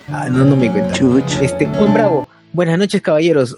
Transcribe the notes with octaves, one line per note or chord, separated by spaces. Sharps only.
D3 F3
B2 C4
C#4
C4
F#3 A#3 C#4
F#2 C4
C#3 F3 G#3 B3
D4
F2 C#4
D3 F#3 A3
C#4
C3 D4